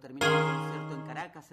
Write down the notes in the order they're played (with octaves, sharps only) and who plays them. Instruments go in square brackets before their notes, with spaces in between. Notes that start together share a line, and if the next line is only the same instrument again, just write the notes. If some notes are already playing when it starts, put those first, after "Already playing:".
[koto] D#3 C#4 G#4 [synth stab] A#4 F5 C6